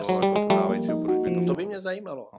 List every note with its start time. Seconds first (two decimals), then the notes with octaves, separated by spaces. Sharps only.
0.09 F#3
0.22 G3
0.36 G#3
0.50 F3 G3 A3
0.69 A#3
0.89 D#4
1.08 F#4
1.27 F3